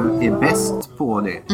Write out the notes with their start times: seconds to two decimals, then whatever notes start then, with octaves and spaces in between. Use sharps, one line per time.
0.03 B2 E4
0.27 G4
0.50 G3 A4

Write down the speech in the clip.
är bäst på det.